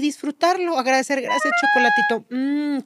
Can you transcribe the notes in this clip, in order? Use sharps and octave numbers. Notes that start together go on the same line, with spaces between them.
B5
D#5
F5
G#5